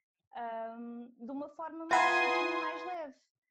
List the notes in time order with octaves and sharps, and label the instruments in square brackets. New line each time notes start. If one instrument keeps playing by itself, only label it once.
[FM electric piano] F4 B4 [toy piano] E5 F#5 A#5 [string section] G#5 C6 D#6